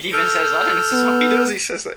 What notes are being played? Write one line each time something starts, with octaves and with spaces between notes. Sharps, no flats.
A4 F6 G6
B3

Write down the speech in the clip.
He even says that in this well. He does. He says that.